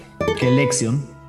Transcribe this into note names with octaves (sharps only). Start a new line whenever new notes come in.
D5
A4
G#4
B4